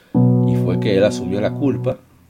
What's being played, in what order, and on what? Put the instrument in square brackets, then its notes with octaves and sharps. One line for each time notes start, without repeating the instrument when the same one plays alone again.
[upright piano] B2 F#3 B3